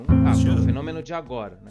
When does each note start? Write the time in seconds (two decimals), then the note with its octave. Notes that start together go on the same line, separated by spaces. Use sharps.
0.09 E2 A2 C4